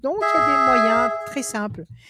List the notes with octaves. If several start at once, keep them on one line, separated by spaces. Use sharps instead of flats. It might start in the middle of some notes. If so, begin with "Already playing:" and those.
G#4 E5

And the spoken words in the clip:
Donc, il y a des moyens très simples.